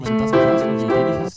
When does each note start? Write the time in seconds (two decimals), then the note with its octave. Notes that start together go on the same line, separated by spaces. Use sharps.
0.06 A3
0.33 E4 G4 C5
0.61 A3
0.88 E4 G4 C5